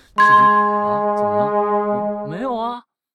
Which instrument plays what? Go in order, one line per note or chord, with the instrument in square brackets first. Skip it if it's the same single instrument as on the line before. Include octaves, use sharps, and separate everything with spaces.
[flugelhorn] G#3 [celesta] C6 G#6